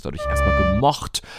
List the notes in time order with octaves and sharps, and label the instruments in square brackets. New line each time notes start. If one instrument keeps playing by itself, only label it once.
[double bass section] C#2 [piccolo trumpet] D5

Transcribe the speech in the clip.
dadurch erstmal gemocht